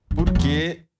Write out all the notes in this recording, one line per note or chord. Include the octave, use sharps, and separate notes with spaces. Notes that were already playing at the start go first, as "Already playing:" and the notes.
G2
E3
F#3
E2